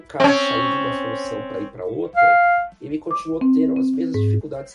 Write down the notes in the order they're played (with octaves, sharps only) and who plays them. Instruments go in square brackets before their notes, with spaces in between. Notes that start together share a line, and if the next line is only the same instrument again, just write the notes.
[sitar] C4 C#4
[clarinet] F5
[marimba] D6
C4
C4
G#2